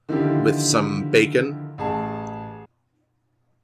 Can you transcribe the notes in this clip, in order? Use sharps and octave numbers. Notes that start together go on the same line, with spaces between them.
D3 D#3 F3 A#3 E4 G4
A1 G#4 A5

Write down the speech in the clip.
with some bacon.